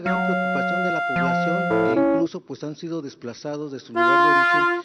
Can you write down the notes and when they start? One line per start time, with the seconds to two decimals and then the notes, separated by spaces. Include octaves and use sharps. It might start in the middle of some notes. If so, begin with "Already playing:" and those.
0.06 F#3 F5
1.16 F3
1.70 A2
1.96 C#4 E4
3.96 F4